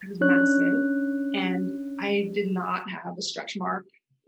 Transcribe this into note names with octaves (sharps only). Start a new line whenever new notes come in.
C#4 D4 C#5 F#6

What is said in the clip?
It was massive. And I did not have a stretch mark